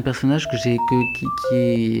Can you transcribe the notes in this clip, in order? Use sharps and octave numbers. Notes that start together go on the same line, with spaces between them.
E5
A#5
E7
D6
C5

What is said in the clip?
personnage que j'ai que, qui,